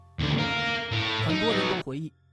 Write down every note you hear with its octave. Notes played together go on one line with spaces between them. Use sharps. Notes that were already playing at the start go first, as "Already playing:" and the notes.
D#2 D3
A#4 F5
A2
D#4
F#3 B3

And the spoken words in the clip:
很多人都回忆，